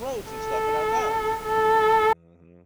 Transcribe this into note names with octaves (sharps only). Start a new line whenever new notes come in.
A4
A4